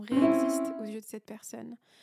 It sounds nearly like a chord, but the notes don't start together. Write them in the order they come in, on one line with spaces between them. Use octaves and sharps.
C4 C#4 E4